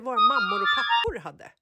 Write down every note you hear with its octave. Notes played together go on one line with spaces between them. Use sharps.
D#6
F6
D6
A6
G#6
A#5